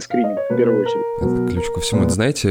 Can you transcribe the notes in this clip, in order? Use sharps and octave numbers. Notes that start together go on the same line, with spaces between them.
F5
D#5
C#5
B2 A#3 B4
B4
A#4
B2 F#3 B3
A#4
A#2 G#3 B3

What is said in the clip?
скрининг в первую очередь. Это ключ ко всему. Знаете,